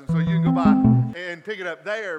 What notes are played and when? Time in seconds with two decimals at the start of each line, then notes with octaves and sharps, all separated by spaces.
0.09 E3
0.27 E3
0.46 C4
0.65 G#3 C4
0.84 B2 A3